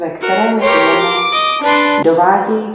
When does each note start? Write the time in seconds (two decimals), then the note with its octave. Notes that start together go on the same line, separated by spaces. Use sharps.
0.22 F#4 A#4
0.62 G4 A#4 B4 C#5 C6
1.00 D6
1.32 D#5
1.63 D4 B4 C6